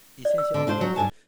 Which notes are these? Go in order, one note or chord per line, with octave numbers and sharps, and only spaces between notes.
D5
E6
D3
D4 F4 C5
F#3
G2 G#5 A5